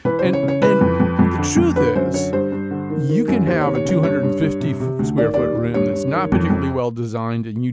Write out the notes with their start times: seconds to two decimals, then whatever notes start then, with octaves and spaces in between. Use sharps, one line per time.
0.05 E3 B4
0.19 C5
0.24 C#3
0.33 C#5
0.43 C#3
0.48 C#5
0.62 E3 B4
0.81 F2
1.00 F2
1.19 F2
1.38 D3
1.56 F2
1.76 D3 B4
1.95 F#2 C5
2.14 D3 C#5
2.33 G2 C5
2.52 G2
2.71 D3
2.90 D#3
3.09 D#3
3.28 F#2
3.47 D#2 C5
3.61 D#2 C#5
3.75 C#5
3.85 C#3 C#5
4.03 G2 C#5
4.23 G2
4.42 G2
4.60 C3
4.80 C3
4.99 D2
5.17 D#3 D5
5.34 D#2 D5
5.55 D#2
5.74 G2 C#5
5.93 G2
6.13 D#3
6.32 F2
6.50 F2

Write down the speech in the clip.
And and the truth is, you can have a 250 square foot room that's not particularly well designed, and you